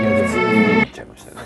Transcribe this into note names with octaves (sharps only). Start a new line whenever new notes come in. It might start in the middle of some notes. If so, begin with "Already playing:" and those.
Already playing: B2 F#3 A3 C#5
A4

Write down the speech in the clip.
いやでも。普通に見に行っちゃいましたね。